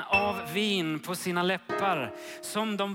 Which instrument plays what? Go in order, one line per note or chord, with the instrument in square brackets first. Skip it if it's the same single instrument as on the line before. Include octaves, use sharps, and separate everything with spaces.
[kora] A#3 [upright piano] E7
[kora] D#4 G#4 E5 [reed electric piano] F4 D#5